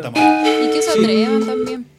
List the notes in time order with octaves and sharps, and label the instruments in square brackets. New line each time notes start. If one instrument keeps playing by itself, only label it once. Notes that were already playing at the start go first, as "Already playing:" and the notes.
[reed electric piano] D#4 F#5 [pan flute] G#5
[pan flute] A4
[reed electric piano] A3